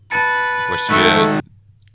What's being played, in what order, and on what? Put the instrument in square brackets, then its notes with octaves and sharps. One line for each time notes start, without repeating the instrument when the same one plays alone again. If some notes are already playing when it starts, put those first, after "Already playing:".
[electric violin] B4 [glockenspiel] A5 A6 C#7
[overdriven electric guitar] G#2 D#3 [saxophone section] A3 [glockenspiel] F#6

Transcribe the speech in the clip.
właściwie